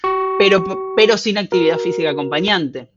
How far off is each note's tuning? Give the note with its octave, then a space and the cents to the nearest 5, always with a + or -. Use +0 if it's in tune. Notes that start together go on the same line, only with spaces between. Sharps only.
G4 -45 C#6 +10
F#4 +0 A#4 +15